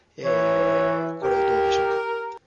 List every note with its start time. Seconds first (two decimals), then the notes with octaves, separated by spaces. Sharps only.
0.24 E3 C#5
1.23 G4 A#4